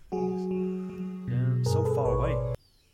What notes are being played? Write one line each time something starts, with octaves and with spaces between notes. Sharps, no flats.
F#3 F#4 G#4
F#3
F#3
B2
G2 G#4 A#4
A4 B4
A1 B4 C#5
C5 D5